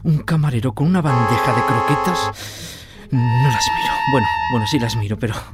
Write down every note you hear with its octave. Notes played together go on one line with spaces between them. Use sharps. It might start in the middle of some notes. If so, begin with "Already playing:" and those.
C4 G#4 A4 C#5
A5 A#5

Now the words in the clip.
Un camarero con una bandeja de croquetas. No las miro. Bueno, bueno, sí las miro, pero,